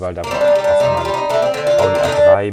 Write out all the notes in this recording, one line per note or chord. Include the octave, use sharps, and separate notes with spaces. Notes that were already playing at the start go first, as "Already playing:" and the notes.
A#3
G3 C4
D4
D#4
G3
D4
C3 D#4
F4
G3
D#4
A3 D4
C4
D3 C4
F4
D3 A#3
C4
D3 D#4
D4